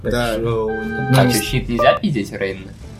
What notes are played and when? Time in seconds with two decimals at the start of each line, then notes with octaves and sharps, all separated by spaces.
0.09 E1
0.69 G#4 G5
0.99 C3
1.49 F1
1.79 D5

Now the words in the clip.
так Да. что не- а ну, не что, щит нельзя пиздить, Рейн?